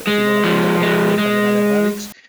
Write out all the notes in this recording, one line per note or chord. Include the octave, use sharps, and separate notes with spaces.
G#3
F3
G#3
G#3